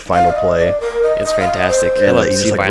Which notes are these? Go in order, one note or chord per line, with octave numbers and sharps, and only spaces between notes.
F5
D5
D#5
D5
A#4
D#5
D#5
F5
D#5
C5